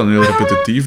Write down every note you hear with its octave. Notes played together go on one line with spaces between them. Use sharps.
C5
A4
C#5